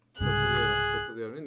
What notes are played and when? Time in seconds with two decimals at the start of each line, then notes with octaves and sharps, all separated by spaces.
0.20 C2 G#2 C#3 G#4 F#6